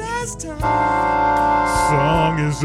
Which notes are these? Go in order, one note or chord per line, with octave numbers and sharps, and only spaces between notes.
F#3 D4 C5 F5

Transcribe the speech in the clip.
as time. song as